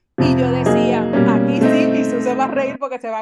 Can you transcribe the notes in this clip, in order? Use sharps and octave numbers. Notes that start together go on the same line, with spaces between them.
F2 C3 F3
F#3 A#3 D#4 G#4
B2 G3 A#3 C#4
A3 C4 D#4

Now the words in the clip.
Y yo decía, aquí sí, y Su se va a reír porque se va a